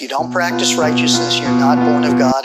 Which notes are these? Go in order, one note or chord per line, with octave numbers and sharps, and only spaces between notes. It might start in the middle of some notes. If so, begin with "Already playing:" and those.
B2
B3 F4
B2
B3 F4
B2
B3 F4
B2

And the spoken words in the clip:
you don't practice righteousness, you're not born of God.